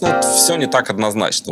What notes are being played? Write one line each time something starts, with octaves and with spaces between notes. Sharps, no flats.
A#3 C4 F4 G4 D5 A#5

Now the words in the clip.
Ну, вот все не так однозначно.